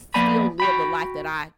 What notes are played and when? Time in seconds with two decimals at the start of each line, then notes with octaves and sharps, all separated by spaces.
0.14 F3 A#3 B3 D5 G#5 B5
0.60 F#4 G5 B5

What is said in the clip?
still live the life that I